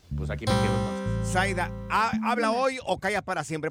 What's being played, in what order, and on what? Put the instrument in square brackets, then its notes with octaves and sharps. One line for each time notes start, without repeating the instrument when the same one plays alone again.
[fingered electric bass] D2
[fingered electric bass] B1 A2 [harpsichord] G3 C4
[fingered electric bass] A1
A3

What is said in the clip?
pues aquí me quedo entonces. Zaida, ¿ha- ¿habla hoy o calla para siempre?